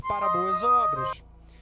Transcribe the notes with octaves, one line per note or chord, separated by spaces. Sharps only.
C6
D#5
D#6
D#5
C5